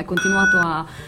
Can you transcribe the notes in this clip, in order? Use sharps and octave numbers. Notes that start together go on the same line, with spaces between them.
F#6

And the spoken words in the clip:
è continuato a,